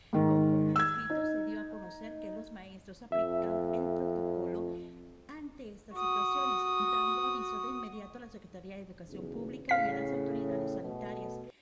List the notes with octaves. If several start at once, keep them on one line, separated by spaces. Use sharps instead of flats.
G#2 D#3
E6 G#6
D#4
F2 E5
F#4 D#6
B1 E2 C#3
A2 C#3 F5 B6
B2 A3